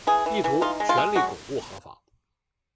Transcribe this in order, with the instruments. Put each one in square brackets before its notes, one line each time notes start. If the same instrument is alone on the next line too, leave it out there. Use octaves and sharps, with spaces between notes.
[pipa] E3 G#4
E3
E3
D#4 F4
G#3
F4
G#3
F#3 F#4